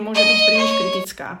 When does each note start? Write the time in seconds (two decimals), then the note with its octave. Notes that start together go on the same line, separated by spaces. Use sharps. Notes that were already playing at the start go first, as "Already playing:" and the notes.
0.15 D#5
0.57 C#5